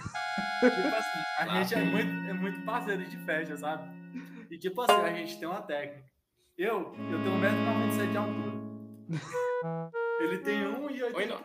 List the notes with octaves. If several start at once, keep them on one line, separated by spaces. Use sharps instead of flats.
F5 F#5 G#5
F3 C#4 A#5 F#6 A#6 E7
G#3 F5
A2 G#3 C#4
B4
E3
A#4
C#4